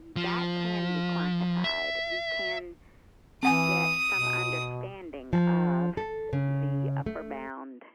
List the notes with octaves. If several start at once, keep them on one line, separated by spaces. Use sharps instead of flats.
F3
E5
E3 C4 F#5 G#5 D#6
B2
F3
A4
C#3
A3